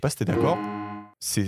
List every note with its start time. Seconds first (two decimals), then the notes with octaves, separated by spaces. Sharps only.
0.28 G#2
0.34 A#2
0.41 G#2